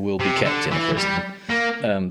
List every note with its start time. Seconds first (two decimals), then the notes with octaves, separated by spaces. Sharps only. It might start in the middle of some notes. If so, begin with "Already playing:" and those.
0.20 C3
0.46 D3
0.72 E3
0.97 G3
1.50 A#3